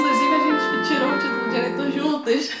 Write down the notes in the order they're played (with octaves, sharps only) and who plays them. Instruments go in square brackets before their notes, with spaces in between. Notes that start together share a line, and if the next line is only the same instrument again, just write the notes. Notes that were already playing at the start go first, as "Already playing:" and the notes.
Already playing: [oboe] C5
[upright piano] D4 F4
C4 E4
[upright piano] G3 A#3 [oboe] A4
[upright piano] F3 A3
G3
[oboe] C5
[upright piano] G3 [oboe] A#4
[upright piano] G3 A#3
F3 A3